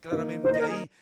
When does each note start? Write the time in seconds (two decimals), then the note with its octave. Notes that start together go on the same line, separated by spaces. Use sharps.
0.11 D#3 A#3 D#4
0.44 D#3 A#3 D#4 C5
0.53 D#5
0.60 A#4
0.68 G#4